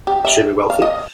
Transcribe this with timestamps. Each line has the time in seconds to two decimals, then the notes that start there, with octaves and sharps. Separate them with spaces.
0.07 G4
0.25 E5
0.70 F5
0.82 D#5